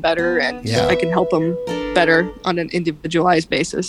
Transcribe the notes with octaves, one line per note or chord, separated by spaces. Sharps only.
B3
B4 E5
D4 A4 A#4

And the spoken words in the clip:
better and Yeah. I can help them better on an individualized basis.